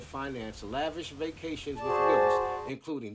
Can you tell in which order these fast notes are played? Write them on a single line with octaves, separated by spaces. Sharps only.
A5 D5 G#4 F#4 C5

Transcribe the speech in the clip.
finance lavish vacations with Willis, including